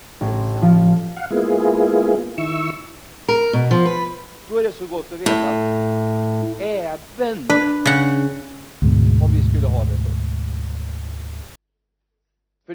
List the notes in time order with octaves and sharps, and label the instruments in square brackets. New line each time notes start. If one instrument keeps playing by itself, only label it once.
[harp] A1
F3
[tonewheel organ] F5 F#5
G#3 A#3 B3 E4 F4 G#4
D#3 E4 C#6 E6
[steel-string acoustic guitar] A#4
B2
F3
B4
A2
[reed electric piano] D4 [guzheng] B4
[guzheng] C#3 F#5
[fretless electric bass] D2 G#2 B2